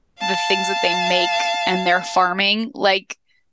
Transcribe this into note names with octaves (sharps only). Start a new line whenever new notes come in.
F5 A5